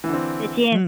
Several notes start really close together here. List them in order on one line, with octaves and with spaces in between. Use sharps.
E3 D3 C4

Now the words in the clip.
再见。